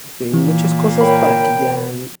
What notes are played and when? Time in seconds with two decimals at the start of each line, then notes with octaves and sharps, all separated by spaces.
0.34 A#2 E3
1.01 A#4 C#5 G5 B5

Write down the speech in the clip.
en muchas cosas para que ya...